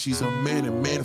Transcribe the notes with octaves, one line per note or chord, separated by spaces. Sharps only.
E2
C#3 B4
B3 D4 F#4
F#2 F4 C#5
D#3 D#5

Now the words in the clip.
she's a man and men